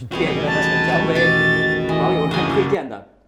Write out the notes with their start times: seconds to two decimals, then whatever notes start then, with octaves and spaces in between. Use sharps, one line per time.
0.12 A1 E2 D#3 G3 C4 F#4 G#4 B4
0.47 A5
1.15 G#5 D6 A6
1.89 E3 D#5
2.31 C#3 A#3 D4 F#4 G#5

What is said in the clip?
电影 存在成为网友们推荐的。